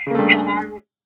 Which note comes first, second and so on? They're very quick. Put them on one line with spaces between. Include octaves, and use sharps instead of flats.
C#3 A#3 A3 G2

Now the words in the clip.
تمام